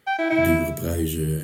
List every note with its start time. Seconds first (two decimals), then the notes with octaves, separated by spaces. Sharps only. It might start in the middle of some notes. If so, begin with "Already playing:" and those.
0.07 G5
0.18 E4
0.30 E4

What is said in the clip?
dure prijzen